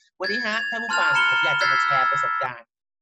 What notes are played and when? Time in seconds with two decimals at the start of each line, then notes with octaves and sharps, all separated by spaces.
0.24 G#6 A6
0.53 F7
0.89 A5 C6 F6 F#6 A6 F7
1.14 A#5 B5 F#6 C#7 E7 G7
1.60 E6 F#6 G#6 A6 B6 C7
1.88 E6